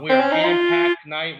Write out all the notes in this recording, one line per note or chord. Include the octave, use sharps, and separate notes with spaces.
C4
C#4
D#4
F4